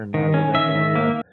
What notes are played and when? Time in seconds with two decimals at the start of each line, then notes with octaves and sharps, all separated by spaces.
0.14 D#3
0.34 C#4
0.54 D#3 E5
0.75 D#3
0.95 A#3